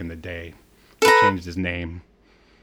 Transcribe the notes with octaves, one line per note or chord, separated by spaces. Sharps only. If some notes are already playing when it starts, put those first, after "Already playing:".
A4 B4 A#5